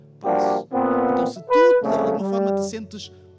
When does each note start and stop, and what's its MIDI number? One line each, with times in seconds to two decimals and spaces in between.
0.25 0.58 53
0.25 0.58 55
0.25 0.58 58
0.25 0.58 62
0.25 0.58 66
0.25 0.58 67
0.73 1.27 46
0.73 1.27 59
0.73 1.27 60
1.51 1.77 71
1.84 2.15 36
1.84 2.15 41
1.84 2.15 46
1.84 2.15 49
1.84 2.15 57
2.20 2.66 55